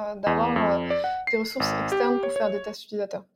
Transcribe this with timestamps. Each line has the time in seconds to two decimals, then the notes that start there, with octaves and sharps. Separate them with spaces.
0.26 E2
0.56 F2
0.90 D5
1.04 F#5
1.27 C7
1.60 G#1
1.92 G4
2.23 C#5
2.36 C#5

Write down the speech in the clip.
d'avoir des ressources externes pour faire des tests utilisateurs.